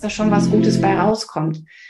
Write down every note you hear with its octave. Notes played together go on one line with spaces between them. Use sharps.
C3 F3 A3 E4
F3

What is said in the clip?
da schon was Gutes bei rauskommt.